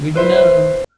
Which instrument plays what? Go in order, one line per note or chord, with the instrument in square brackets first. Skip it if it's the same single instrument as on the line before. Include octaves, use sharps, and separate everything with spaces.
[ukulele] E4 B4 C5 E5